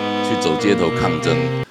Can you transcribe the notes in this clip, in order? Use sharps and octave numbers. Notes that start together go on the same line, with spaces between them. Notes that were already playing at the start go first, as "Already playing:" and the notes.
Already playing: G#2 B3
A#2 A#3
B2
C3 A#3